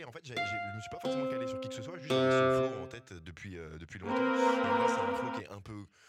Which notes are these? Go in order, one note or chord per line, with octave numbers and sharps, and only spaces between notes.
F5
C4
C3
A#3 C4 A#4 B4